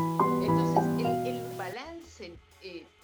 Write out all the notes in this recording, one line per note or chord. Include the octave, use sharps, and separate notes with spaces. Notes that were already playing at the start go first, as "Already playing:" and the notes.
Already playing: E3 B5
G3 B3 C6
E3 B5
G3 B3 G5
B2 F5